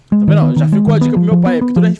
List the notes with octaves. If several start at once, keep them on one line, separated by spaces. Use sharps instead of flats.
G#3
D#3
B3
D#3
G#3
D#3
B3
F3
F3
B3
B3
F3